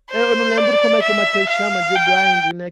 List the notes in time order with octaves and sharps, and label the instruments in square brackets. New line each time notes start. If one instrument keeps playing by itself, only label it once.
[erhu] C5
D5
E5
F5
G5